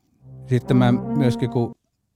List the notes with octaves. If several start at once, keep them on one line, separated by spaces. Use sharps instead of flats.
C2 C3
G3
A#3